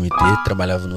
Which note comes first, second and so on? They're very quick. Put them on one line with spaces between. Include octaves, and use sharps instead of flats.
D6 D#6 G#5 B5 F6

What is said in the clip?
me ter, trabalhava no